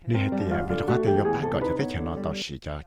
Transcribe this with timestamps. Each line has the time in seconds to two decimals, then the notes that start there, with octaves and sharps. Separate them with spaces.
0.14 C4 A#4
0.32 G3
0.51 F#2 F4
0.69 D3 F4
0.88 A3 F#4
1.07 E3 G4
1.25 E2 G#4
1.43 C3 A4
1.61 D#4 B4
1.79 B3 C#5
1.98 D3
2.16 G3